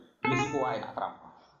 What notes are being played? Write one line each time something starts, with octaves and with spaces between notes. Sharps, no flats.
A4
F4
G#4
A4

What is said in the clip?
ya si kuai nak terang.